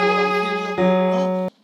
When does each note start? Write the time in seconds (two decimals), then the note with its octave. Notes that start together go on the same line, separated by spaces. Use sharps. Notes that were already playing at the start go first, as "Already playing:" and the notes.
Already playing: F#3 G#4
0.78 F#3